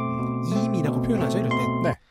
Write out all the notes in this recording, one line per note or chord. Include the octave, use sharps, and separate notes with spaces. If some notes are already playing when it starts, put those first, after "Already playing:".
Already playing: B2 A3 C4 C6 D6
B2
A3 C4
B2
A3 C4
B2 C6